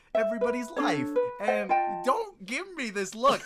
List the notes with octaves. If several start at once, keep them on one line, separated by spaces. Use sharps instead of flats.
E5
B4
D4 F4 A4 C#5
B4
C5 D#5 F#5
F4 D#5 G5 A5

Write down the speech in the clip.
everybody's life. And don't give me this look.